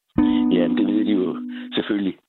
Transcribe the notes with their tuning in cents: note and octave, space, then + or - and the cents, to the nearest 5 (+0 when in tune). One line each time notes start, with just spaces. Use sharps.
B3 -5 D4 +40